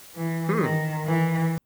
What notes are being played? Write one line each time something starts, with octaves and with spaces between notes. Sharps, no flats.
E3
D#3
E3